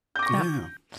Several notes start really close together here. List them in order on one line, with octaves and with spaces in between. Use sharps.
G6 D6 A#6 C#6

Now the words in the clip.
Ja. Ja. ja.